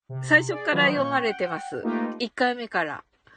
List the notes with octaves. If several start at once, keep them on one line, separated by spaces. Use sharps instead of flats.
C3
G#4 D5
D#3 F3 F#3 F4 B4 D#5
A#2 C#4 C#6 G6
F#5 G5
A3 A#3 D#4 F4 G4 B4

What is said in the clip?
最初から読まれてます。1回目から。